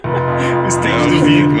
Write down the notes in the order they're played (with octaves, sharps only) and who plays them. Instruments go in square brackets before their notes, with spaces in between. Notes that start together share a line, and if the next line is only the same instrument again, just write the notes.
[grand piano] F1 [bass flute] F4
[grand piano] F2
F2
F2
D3
D3